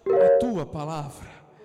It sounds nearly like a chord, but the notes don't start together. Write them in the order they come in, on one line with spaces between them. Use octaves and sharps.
G4 A#4 F5 C#5